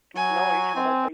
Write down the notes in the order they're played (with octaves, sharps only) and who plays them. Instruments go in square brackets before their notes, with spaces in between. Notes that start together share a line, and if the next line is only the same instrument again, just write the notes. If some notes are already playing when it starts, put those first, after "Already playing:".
[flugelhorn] F#3 [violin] G#5
[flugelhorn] C4